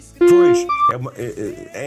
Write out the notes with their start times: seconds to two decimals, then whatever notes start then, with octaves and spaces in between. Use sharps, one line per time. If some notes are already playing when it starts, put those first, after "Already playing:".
0.21 F4
0.69 D6